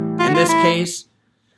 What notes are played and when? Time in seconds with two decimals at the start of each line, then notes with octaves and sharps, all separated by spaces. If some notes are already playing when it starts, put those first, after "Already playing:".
Already playing: A2 E3 G3
0.19 F4
0.28 F#4
0.34 F4
0.49 E4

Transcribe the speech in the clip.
In this case,